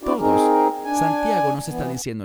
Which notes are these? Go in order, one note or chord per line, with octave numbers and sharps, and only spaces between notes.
D4 E4 F#4 D5
C4 D#4 G#4 A#4
D4 G#5
E3 B3